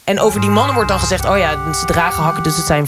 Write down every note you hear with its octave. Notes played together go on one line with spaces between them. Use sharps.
E3 C#4 G5
G#2 G#4 A#4 C5
C2 G2
G4 F#5
D#3 E3 G3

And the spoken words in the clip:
En over die mannen wordt dan gezegd: oh ja, ze dragen hakken, dus het zijn